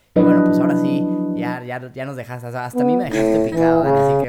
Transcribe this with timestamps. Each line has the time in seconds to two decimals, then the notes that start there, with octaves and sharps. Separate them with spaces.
0.16 F3 F#3 D4 E4 B4 D#5
2.74 B3
3.06 A2
3.52 E3
3.83 C#3